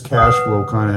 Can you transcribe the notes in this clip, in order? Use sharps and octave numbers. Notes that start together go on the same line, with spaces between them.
B4 C#5 F#5 D#6